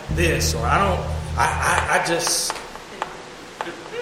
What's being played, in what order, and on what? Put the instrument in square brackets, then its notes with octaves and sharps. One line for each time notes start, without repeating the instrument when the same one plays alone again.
[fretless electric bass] E1 D#2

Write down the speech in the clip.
this, or I don't, I, I, I just,